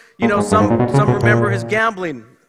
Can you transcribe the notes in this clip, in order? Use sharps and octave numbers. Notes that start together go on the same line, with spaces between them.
A#2
G#2
G2
G#2
A#2
B2
C#3
B2
A#2